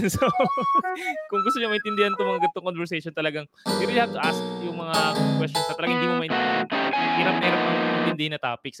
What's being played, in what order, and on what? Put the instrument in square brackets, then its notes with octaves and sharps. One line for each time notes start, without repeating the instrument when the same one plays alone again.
[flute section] D6
F#5
C#6
F#4
F#5
D#5
E6
G#6
E6
B4
G#5
[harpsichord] E2 G2 F3 A#3 B4
B1 F#3 A#3
A#1 A3 C#5 D#5 G#5 C#6
F2 D3 E3 G#3
A4 B4 E5 G#5
[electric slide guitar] B3
B2 A3 A#3 F#4
A3 C#4 D#4 E4 G4
E2 C#3 C#4 G#4 G#5
F3 A#3 B3 D#4